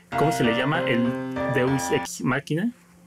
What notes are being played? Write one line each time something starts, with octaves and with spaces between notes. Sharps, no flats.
C2 F5
C2 D5
C3 C5
C3
F2 D5
F2